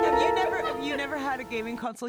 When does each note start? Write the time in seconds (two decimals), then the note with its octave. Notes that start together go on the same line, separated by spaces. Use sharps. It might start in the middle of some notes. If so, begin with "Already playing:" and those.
Already playing: E4 F4 A4 F5 A5
0.13 A#4 A#5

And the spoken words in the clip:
have you never have you never had a gaming console?